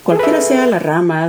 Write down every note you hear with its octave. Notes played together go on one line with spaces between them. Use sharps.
G#4 A4 B4 E5